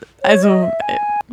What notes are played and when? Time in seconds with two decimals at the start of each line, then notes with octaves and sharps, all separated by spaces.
0.23 C#5
0.43 D#5
0.63 E5
0.81 G#5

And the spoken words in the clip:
also, äh,